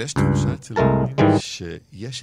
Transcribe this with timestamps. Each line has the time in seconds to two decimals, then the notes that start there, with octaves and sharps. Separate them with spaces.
0.16 C#2 G2
0.76 C2 G#3 A3 A#4 A5
1.18 G#2 D#3 E3 G3 G#3